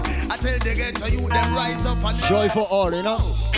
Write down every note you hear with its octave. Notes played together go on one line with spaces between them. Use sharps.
G3
E3 A#3
F#2 D5 F5 D#6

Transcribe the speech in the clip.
I tell the ghetto youth them rise up and Joy for all, you know.